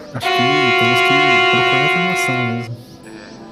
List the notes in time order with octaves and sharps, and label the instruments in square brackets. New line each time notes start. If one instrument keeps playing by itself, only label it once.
[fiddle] F4 F#4